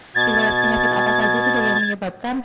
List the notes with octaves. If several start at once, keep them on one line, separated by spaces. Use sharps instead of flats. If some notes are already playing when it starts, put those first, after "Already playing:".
B2 G#6 A6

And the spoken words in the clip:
riwayat penyakit apa saja sih dok yang menyebabkan